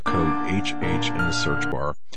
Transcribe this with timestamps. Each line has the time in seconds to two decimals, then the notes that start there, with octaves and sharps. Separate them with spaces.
0.06 D3 A#3 D4 D6
0.81 A#2 A#3 D4
1.19 F6
1.56 D3